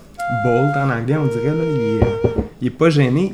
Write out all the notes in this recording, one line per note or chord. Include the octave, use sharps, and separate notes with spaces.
F5
A#4